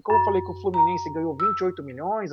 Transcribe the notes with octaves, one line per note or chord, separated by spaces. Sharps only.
F#2
A#5
E6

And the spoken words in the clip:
como eu falei que o Fluminense ganhou 28 milhões,